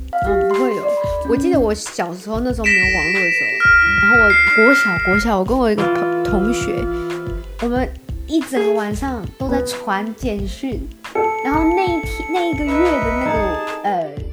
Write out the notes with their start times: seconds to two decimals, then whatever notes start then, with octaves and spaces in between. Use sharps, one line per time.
0.13 F5
0.27 G4
0.51 C6
0.67 C6
0.83 D5
0.97 B5
1.25 C#4
2.64 A#6 B6 D7 E7
3.60 F6
4.30 C7
5.78 E3 F4
8.56 G#4
9.49 B3
11.15 A4 C#7
12.67 D#4 B4 E5
13.25 D#4 G#4 A5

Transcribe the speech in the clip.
嗯，不会有。我记得我小时候那时候没有网络的时候，嗯、然后我国小国小，我跟我一个朋同学，我们一整个晚上都在传简讯，然后那一天那一个月的那个呃